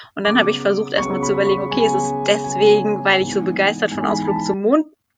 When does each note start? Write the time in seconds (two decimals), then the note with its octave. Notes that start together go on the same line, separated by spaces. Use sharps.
0.25 C#3 F#3 B3 D6
0.98 C#3 F#3 B3 C#6
1.23 B5
1.47 C#6
1.71 C#3 F#3 B3 G#5
2.44 C#3 F#3 B3 G#5
3.18 G#2 E3 B3
3.91 G#2 E3 B3 G#5
4.10 B5
4.28 A5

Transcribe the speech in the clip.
Und dann habe ich versucht erstmal zu überlegen, okay, ist es deswegen, weil ich so begeistert von Ausflug zum Mond